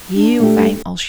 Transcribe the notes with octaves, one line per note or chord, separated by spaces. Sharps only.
D4
A3 G4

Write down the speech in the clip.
heel fijn als